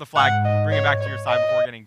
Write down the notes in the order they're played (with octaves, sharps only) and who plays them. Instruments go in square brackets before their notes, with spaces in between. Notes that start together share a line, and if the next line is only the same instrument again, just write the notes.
[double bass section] G#2 [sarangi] F#5
[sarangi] D#5
C#5
C#5
D#5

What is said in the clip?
the flag, bring it back to your side before getting